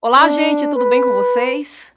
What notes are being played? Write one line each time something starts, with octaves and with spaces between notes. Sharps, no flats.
D4
B4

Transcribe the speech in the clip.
Olá, gente, tudo bem com vocês?